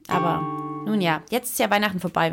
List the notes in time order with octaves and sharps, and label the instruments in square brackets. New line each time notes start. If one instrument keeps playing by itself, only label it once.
[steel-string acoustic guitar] D3 [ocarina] D#4 [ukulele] G4 [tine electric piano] C#6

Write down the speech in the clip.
Aber nun ja, jetzt ist ja Weihnachten vorbei.